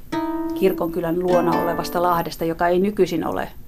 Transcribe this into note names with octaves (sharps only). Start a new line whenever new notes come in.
D#4 E4
E3 B3 C5
D4 A4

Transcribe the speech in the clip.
kirkonkylän luona olevasta lahdesta, joka ei nykyisin ole